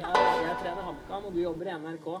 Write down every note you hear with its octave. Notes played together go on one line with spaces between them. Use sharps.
B3 D4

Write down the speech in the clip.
Ja, jeg, jeg trener HamKam, og du jobber i NRK.